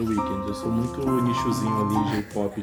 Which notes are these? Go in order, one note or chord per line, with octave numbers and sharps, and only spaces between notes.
E6
C4 A#5 D6
F3
C3 C6 E6
C6
A#5 D6
C3
A5 C6
D4 G5 A#5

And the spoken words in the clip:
Weeknd. Eu sou muito nichozinho ali, J-pop,